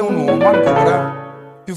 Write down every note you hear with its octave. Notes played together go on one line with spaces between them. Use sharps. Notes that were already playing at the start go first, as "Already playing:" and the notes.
Already playing: G#3
B3
A2 C#5
D5
A2
B4
C#3 C#5
A4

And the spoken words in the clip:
un uomo ancora più